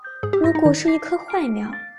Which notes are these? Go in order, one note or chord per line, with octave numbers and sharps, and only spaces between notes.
G#2 G#4
G4
G#2 F4
D#4
D#3 D#4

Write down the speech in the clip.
如果是一棵坏苗，